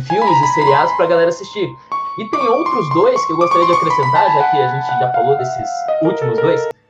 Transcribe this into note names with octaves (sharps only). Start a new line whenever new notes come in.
G#5
B5
A#5
B5
B5
C6
C#6
D6
C#6
C6
C6
C#6
D6
C#6
C6
C#6
B5
B5
A5
G#5
F#5
F#5
F5
E5
D#5
A#4
A4
A#4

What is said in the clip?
filmes e seriados para a galera assistir. E tem outros dois que eu gostaria de acrescentar, já que a gente já falou desses últimos dois.